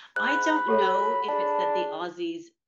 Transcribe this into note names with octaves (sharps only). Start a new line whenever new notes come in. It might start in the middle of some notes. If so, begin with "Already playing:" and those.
G#2 B5 F#6
F#3 G4 A4 C#5
D4 G#4 A5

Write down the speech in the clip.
I don't know if it's that the Aussies